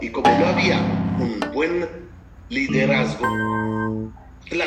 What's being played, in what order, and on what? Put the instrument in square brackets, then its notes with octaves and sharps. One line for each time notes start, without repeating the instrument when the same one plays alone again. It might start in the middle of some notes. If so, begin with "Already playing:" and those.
[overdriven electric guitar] F2 G#2 [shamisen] D4 D5 G#5
[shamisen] D4
[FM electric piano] D3 D#3 [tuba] A3
[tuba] A2 [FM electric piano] A#5 C6 G6